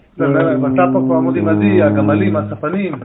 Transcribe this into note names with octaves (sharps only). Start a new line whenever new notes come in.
C#3
C3
G#2